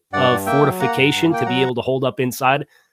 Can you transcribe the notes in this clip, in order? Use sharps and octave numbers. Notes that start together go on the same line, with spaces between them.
G2 D5 F#5
G2
A#3 E5 G5
F#3
A#3 F#5 A#5
G2
G2
A#3 G5
F#3 F#5 A#5